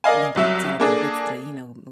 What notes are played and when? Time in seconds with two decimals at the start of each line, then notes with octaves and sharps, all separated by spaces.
0.04 A#4 D5 D#5 F5 G#5
0.36 C2 F#3 E5
0.80 A#3 D4 G#4 A4